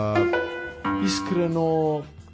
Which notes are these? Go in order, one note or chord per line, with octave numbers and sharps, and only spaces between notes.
F4
B4
G2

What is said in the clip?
Iskreno